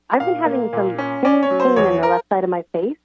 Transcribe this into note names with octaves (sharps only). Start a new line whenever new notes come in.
A#2 F5
A#3
A#2
C#4
C#4 D5
C#5
F#3
C5
E2 C#5
A#4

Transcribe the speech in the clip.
I've been having some strange pain in the left side of my face.